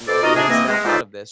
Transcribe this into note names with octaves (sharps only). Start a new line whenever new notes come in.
B2 A4 C5 D5
D#4 F4 F#4 A#4 D#5
C3 D4 G#4
E3 A#3 C4 D#5
G#3
D#4 F4 A4 B4 C5 D5